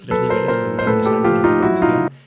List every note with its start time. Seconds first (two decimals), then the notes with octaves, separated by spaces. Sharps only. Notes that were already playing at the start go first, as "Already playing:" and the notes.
0.10 F#3 A4 B4
0.29 A#4 C5
0.48 A#2 A#4 C5
0.79 C5
0.86 A2 A4 B4
1.05 G4 A4
1.24 F3 F4 G4
1.44 D#4 F4
1.62 F#3 E4 F#4
1.82 D#4 F4